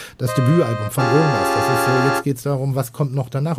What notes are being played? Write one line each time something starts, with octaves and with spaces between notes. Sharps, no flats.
C5 D#5
C#4 F4 G4 G#4 A5 F6